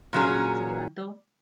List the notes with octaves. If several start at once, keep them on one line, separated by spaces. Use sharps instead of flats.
A#2 F#3 C#4 G#4